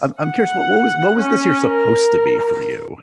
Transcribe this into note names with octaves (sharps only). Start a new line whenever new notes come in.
F#5
C#4
A#4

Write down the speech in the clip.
I'm, I'm, curious, what, what, was what was this year supposed to be for you,